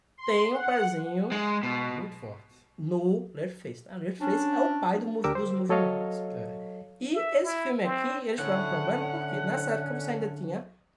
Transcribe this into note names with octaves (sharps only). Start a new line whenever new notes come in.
C6
F#5
G#3
B2
C#4 D4
D2 D4 G4 A#4 D6 E6
C5
F#3 A4 C#5 D#5 F5
E5
E4
C4
A2 D3 C#4 F#5